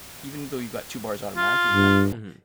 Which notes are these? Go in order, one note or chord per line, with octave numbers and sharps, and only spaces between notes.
F4
G2